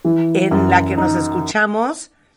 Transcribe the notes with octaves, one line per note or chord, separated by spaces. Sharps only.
E3
F#2
D#4